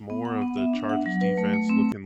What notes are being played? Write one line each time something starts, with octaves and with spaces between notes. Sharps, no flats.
B3
F#5
B3
E5
D4
F#5
F#3
B4
A3
A3
C4